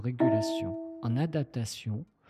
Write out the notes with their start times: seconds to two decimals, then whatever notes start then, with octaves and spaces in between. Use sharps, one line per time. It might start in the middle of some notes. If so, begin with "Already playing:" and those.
0.20 E4 E5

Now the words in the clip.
régulation, en adaptation,